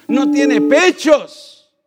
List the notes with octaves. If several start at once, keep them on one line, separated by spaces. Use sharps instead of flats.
D4
A4